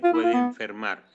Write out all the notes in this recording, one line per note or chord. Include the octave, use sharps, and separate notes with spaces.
F4
E4
F4
B3